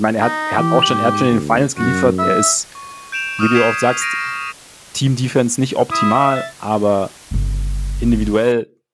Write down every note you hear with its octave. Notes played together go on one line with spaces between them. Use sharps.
D#4
E3 G4
G#2
D2
F#2 F#4
E5
C#6
G6 D7 E7 F7
C#6 D#6 F6 D#7 E7
G#6 B6 C7 D7 E7 F7
A#6 D7 D#7
E4 D#6
E5
A6
G1 C#3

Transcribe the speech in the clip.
meine, er hat, er hat auch schon, er hat schon in den Finals geliefert. Er ist, wie du oft sagst, Team Defense nicht optimal, aber individuell